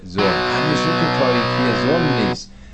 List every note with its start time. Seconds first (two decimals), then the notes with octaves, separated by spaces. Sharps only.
0.19 B2 F#3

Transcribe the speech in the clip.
ظلم. همیشه که تاریکی ظلم نیست